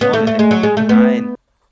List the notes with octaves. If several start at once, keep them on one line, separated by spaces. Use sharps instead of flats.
B3
A3
A3
G#3
F#3
G#3
A3
B3